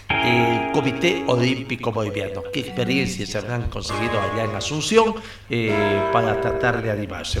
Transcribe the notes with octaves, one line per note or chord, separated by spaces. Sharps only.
C#4 E4 G#4 A#4 G5
B4
F#3
A#2 G#3 G#4 D5 C6 C#6
G3 A#3 E4